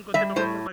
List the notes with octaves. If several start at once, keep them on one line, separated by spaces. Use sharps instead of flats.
G3 E5
A2 C5